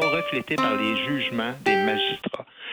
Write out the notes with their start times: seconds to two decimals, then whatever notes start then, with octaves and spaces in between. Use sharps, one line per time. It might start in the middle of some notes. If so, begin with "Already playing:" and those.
0.01 D5
0.58 C4
1.66 G4